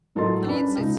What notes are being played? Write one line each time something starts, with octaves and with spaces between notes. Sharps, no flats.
A2 F#3 A4 D#5 C6 A6
C#4 D4 B4 B5
C#2 D#4